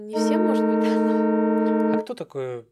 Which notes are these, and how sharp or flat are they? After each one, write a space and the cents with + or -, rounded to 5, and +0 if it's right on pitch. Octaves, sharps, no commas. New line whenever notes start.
A3 -15 D#4 +0 A#4 -30